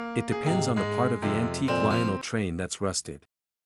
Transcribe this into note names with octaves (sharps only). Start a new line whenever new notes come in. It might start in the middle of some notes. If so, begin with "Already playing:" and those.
Already playing: A#3
G#4
G#2 C3
G#2 G#3
F2 C3
F2 A#2 C4
F3 A#3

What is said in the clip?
It depends on the part of the antique Lionel train that's rusted.